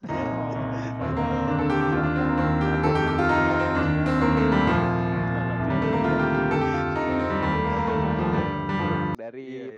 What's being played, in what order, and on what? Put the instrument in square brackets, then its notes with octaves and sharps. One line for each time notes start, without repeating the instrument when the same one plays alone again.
[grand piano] C2 A#2 D#4
C2 A#2
D#2 D3 C4
A#3
C4
D#2 D3 D4
A4
G4
G4
D#2 D#3 F4
D4
C4
A#3
D#2 D#3 C4
G4
F2 C3 D#3 A4
G4
G4
F4
F2 C3 D#3 D#4
C4
C4
D#2 D#3 D4
C4
D#2 D#3 A#3
A3
G3
C2 A#2 F3
C2 A#2
D2 C3 D#3
G3
A3
A#3
D2 C3 D#3 F4
G4
G4
F2 D3 A4
G4
F4
F2 D3 D#4
C4
C4
G3
D#2 D#3 G3
A3
A#3
A#3
D#2 D#3 A3
G3
F3
G2 D3 G3
G3
G2 D3 F3